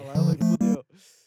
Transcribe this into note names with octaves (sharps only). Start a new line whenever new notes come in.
D3 F3
F3 A3
G3 A#3